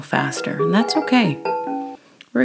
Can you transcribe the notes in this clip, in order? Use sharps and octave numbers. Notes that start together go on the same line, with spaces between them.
E4 F#5
B4
G#4
B4 G#5
F#5
G#5
B4
E4
B4 A5
C#4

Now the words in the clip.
faster, and that's okay. We're